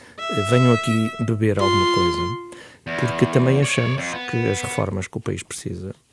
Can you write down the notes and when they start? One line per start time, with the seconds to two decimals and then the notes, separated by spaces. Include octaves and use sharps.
0.20 E5
1.58 F4 C6
2.87 E2
3.63 C#5 D5
3.97 F2
4.13 B3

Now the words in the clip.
eh, venham aqui beber alguma coisa, porque também achamos que as reformas que o país precisa